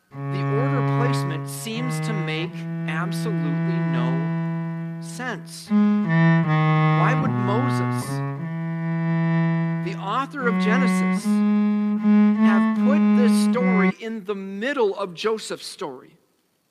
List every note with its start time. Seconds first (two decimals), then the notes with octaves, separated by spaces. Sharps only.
0.16 C#3
1.73 D#3
2.53 E3
5.69 G#3
6.08 E3
6.47 D#3
7.27 B2
8.05 C#3
8.44 E3
10.41 F#3
11.21 G#3
11.99 G#3
12.38 A3
12.79 G#3
13.57 F#3